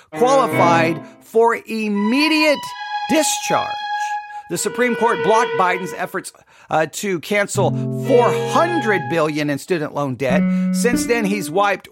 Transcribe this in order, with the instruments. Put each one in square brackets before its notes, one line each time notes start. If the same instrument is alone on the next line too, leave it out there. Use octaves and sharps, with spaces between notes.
[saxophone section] D#3
[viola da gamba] C3 E4 F4 [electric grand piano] A3 C4 C#7
[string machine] B5
G#5
[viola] A#4 B4
[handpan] C3 A3
[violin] A#4 E5
G#5
[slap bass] F#3
D4